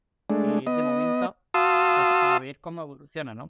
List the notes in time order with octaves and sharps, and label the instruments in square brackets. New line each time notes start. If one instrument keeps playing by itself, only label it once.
[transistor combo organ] G#3 A3 D4
B3 D#5
F#4 F5 A5 C6 D#6 E6